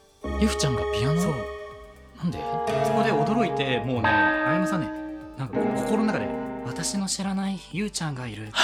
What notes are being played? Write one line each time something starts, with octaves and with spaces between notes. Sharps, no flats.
C#2 G#4 D#5 C#6
A#3 G#4
C#3 A3
G#3 A#3
D#4 C#5 D#5 A5
C3 G#3 A#3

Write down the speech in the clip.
ゆふちゃんがピアノ？そう。なんで？そこで驚いてもうね、あやまさんねなんか心の中で私の知らないゆうちゃんがいる。